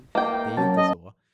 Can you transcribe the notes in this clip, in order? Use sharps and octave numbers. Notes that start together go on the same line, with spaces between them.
A#3 G5
F#3 C#4 A5
D#5